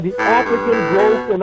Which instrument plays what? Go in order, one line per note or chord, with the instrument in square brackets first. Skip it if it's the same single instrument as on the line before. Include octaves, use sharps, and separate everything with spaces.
[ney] B4
[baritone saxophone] A2
[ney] A4
[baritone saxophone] G2 [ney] B4
[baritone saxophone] A2
B2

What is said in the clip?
the African Growth and